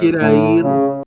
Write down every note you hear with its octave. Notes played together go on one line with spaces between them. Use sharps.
A2
C#3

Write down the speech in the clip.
quiera ir,